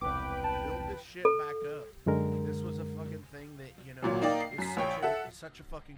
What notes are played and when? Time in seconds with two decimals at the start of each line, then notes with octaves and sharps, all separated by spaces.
0.01 E1 C2 B4 G5 D6
0.44 A5
1.25 A4
2.06 F#2 D3 G#3 A#4
4.03 G#1 A#2 F#3
4.22 A#3 D#4 D5 G5
4.40 C7
4.58 F#2 B6
4.77 A#1 C#5 G5
5.03 A4 E5 F#5